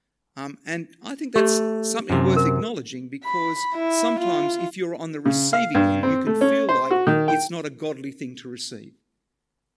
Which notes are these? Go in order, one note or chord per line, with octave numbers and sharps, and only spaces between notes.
A3 G4 C#6
F#2 C3
A#4
B5
E4
F4
C#3
F5
G2
C4
A3
C#4
C5
F#4
D#3
G5